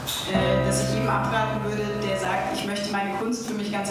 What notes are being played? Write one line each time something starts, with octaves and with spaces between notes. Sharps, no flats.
C2 C5